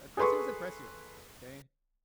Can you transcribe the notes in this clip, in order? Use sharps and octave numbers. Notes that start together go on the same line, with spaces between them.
G#4 A4 B4 C6 C#6